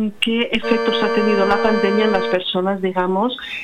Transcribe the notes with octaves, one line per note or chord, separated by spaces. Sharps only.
A#3 D5 G6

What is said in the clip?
qué efectos ha tenido la pandemia en las personas, digamos,